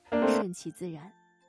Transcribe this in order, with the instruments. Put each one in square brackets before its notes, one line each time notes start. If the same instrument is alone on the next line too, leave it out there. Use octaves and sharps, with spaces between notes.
[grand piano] A#3 D4
A3 C4